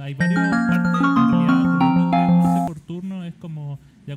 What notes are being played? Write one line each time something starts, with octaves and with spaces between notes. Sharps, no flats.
F3 G6 A#6
C#4 F6
G6
A#3 F6 G#6
F3
F3 F6
D#6
C#4 C#6 F6
A#3 C6 D#6
F3
C4 C#6 F6
F3
C4 G5 A#5
F3
C4 F5 G#5
F3
C4